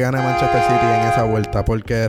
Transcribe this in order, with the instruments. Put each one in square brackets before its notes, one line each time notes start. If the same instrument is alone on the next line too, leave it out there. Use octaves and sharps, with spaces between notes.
[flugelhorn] F4 [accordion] G#4 G5